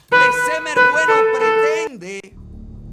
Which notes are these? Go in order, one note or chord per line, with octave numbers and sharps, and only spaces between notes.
B4
B4
A4
A4